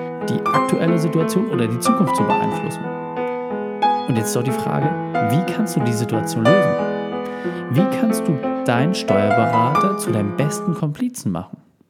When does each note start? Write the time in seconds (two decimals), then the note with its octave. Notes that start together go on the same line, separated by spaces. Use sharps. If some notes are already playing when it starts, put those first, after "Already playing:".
Already playing: E3 B3
0.21 G#3
0.46 D6
0.54 C4 C6
0.88 A3
1.20 A3
1.53 F3
1.85 C4 D6
2.07 B5
2.18 G#3
2.30 A5
2.52 E3
2.84 B3
3.16 B3
3.50 G#3
3.82 B3 G#5
4.16 G#3
4.48 A3
4.82 E3
5.14 B3 F5
5.47 F3
5.80 G#3
6.13 E3
6.45 B3 D5
6.79 G#3
7.12 B3
7.44 F3
7.78 C4
8.10 A3
8.43 C4
8.76 A3
9.08 B3 E5
9.30 F5
9.42 E3
9.53 B5
9.75 G#3 D6
10.07 F3
10.40 G#3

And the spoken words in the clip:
die aktuelle Situation oder die Zukunft zu beeinflussen. Und jetzt ist auch die Frage, wie kannst du die Situation lösen? Wie kannst du deinen Steuerberater zu deinem besten Komplizen machen?